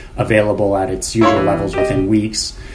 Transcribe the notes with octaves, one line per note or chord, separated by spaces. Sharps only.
E4 C#5 F5 C6
E3
G4 D#5